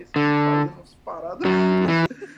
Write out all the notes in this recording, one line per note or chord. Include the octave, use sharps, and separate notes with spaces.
D3
F#2 F#3
E3